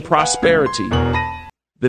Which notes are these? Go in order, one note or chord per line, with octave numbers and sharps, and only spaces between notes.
B4 F5 F#5 G#5
C#2 G#6
C6
E1 E2 B2 D4 A#4 F#7
A5 B5 A#6 D#7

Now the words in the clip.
prosperity the